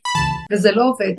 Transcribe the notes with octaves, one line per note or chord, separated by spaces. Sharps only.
B5
C#2 C#3 E3 A5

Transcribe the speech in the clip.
וזה לא עובד.